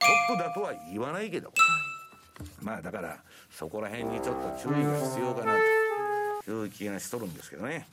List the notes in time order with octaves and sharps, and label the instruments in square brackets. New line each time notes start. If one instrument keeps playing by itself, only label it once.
[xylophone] F5 D6 C7 D7 D#7
E6 E7
[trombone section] C2
D3
C3
A4
G#4